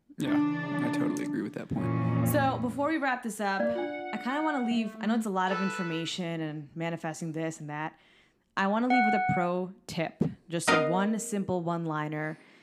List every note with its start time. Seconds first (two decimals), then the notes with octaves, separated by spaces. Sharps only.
0.21 C#3 E3 D4
1.76 F2 A#2 E3 C#4
3.60 A#3 D5 F5
3.75 D4 F4 F#5
4.71 A3
5.46 A4 B4
8.90 F#5
10.67 B3 A#4 D#5 F5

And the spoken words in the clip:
Yeah, I totally agree with that point. So before we wrap this up, I kind of want to leave. I know it's a lot of information and manifesting this and that. I want to leave with a pro tip, just a one simple one liner